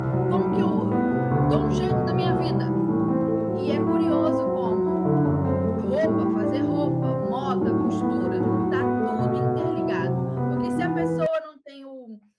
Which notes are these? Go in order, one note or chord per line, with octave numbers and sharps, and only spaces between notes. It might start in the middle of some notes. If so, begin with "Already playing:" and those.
Already playing: C2
F#3
G3
A2
A2
B3
C3
D2
A3
F#3
B2
C2
C2
G3
E3
A2
C4
A3
F#3
A2
E4
C4
C4
F#3
F#3
E4
D3
F#2
C4
A3
G3
A2
G4
D4
E3
C3
C4
G3
F#3
A2
A2
B3
F#3
A2
F#4
B3
A3
B2
B2
E4
F#3
C3
C3
B3
B3
E3
B4